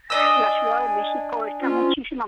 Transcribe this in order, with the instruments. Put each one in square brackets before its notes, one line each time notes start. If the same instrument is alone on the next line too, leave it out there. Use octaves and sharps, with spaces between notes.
[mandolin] D4 D#5 E6 [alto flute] G#5
[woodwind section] C4 C#4 F4